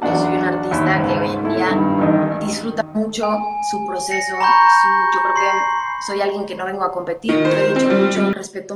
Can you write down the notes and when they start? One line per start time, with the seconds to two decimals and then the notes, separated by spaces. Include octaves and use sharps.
0.02 B1 E2 D4 F#4 F#5 A5
0.71 D#2 E5 B5
0.96 C#2 G#2
1.43 A3 E4 A4
1.67 G2 D#3
1.99 A1 D#3 D#5
3.23 G#5
4.11 A#6 C#7
4.40 A#5 B5 C#6 G6
5.36 C6 C7
7.29 D#3
7.45 C5
7.76 C4
7.90 G3
8.16 G3